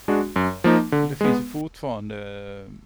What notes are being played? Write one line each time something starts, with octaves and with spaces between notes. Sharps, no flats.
G#3 D4 F#4
F#2
F3 A#3 D#4
D3
G#3 B3